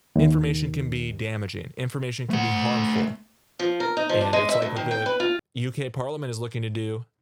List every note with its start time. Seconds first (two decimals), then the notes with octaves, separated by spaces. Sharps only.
0.16 D#2
2.30 A3 F#5
3.59 F3
3.80 A#4
3.97 D#4
4.09 F3
4.21 D4
4.33 G#3
4.49 E5
4.62 D2
4.76 D#3
4.91 G5
5.06 B4
5.20 F4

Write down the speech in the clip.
information can be damaging, information can be harmful, and it's like what the UK Parliament is looking to do,